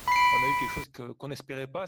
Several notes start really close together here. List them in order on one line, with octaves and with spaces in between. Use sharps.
B5 C7 D7